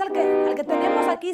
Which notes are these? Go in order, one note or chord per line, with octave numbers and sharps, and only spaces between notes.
B3 D#4 F#4 G4
A#3 C4 D4 D#4 F4 A#4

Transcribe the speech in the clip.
al que, al que tenemos aquí